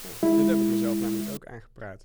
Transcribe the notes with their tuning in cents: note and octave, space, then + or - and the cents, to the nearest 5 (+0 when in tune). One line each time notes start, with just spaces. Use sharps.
G#3 -15 E4 +0